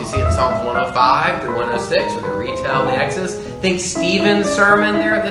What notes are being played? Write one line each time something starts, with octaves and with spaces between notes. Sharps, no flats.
A2
D#5 D#6
F3 G#3 E5 E6
E5 E6
A#2 E5 E6
F#3 F5 F6
G2 E5 E6
D#3 G3 E5 E6
A#2 B4 B5
A#4 A#5
F#3 G4 G5
G#2 A#4 A#5
D#3 G3 B4 B5
E2 C5 C6
C3 D#3 G#3 B4 B5
G5
B2 G#4 G#5
G#3
B2
F#3
F#2 E4 E5
D#3 F#3 E4 E5
F#2 D5
D#3 G#3 D#4 D#5
G2 E4 E5
E5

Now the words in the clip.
You see it in Psalms 105 through 106, where they retell the Exodus. Think Stephen's sermon there at the